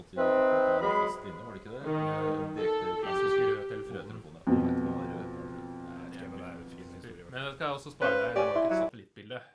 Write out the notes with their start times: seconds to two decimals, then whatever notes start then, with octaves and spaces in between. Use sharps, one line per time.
0.17 C4 D#4 B4 E5
0.80 F#3 G#3 B5
1.84 D#3
2.58 A4
3.06 G4
4.47 F2 B2
8.02 C#4 B4 C5 F5
8.36 G4 C#5 D5 G#5
8.55 E4 C6
8.70 F#3 E4